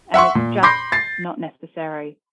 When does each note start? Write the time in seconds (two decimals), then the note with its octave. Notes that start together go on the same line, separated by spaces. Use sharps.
0.14 E5 F#5 C6 C#6
0.35 A#2
0.63 B5 C6 D6 G6 A#6 C7
0.92 A6 C7